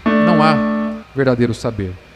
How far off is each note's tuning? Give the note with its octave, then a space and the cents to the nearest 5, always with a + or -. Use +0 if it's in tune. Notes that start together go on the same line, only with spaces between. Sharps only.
A3 +0 D4 +0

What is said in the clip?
não há verdadeiro saber.